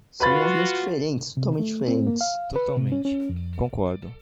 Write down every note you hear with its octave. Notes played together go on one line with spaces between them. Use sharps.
F4 F#4 B4 B5 A6
C3
A3
C4
A#3
F5
B4
C3
C#4
C#4
F2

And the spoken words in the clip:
São movimentos diferentes, totalmente diferentes. Totalmente. Concordo.